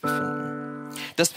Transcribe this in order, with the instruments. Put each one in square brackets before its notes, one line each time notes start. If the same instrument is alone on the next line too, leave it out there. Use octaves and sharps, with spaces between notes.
[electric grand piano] D3 B3 [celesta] E6 F#6